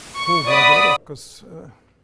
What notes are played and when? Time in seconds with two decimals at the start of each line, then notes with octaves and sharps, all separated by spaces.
0.15 C#6
0.48 D5 F#5 B5 D#6